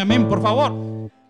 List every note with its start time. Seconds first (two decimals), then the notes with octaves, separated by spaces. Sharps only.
0.10 A2 D5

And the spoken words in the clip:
amén, por favor.